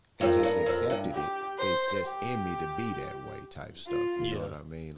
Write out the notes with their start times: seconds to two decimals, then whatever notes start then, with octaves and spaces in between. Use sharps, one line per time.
0.21 F2 A#4
0.43 G2
0.66 F2
0.90 G2
1.12 G4
1.58 C5
2.04 G4
3.87 F4